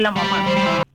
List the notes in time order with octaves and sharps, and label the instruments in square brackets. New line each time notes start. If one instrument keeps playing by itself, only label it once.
[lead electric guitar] G3 [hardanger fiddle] D5
[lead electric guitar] G3 [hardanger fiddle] C5
[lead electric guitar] G3
E3